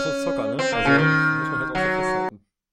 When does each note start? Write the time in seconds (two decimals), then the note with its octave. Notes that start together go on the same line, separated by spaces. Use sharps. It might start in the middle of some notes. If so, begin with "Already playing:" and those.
Already playing: C#4
0.59 C4
0.72 A#3
0.85 C#3
0.98 D#3
1.75 F#3